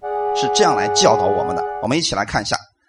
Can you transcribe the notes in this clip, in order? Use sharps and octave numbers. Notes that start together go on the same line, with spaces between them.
G#4 D5 F#5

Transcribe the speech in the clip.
是这样来教导我们的。我们一起来看一下